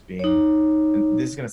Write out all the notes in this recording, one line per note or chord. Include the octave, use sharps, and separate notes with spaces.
D#4 C#5